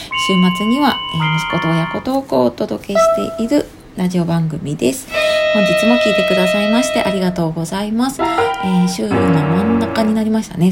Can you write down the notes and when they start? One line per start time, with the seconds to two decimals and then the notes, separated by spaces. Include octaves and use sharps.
0.11 C6 C#7 F7 F#7
0.88 B5 F#7
1.20 A#5 D#6 F6 C7 D7 G7
1.50 C#6 A6
2.95 E5
5.10 D#5 E5
8.19 E4 F5 A5 A#5
8.38 A#4 G5 B5 F6
9.11 F#2 A#2 E3 A#3 C#4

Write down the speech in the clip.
週末には、え、息子と親子トークをお届けしているラジオ番組です。本日も聞いてくださいましてありがとうございます。えー、週の真ん中になりましたね。